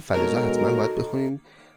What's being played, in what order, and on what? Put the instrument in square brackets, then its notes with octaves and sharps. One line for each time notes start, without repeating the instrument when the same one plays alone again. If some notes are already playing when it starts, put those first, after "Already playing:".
[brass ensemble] B2 F#3 G#3 [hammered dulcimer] D#4 A4 C#5 [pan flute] F#4 [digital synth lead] A#4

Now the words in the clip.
فلزا حتما باید بخونیم.